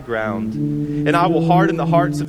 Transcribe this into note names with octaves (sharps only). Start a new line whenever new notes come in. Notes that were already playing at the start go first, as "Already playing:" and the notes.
A2
D3
D3
E3
E3
D3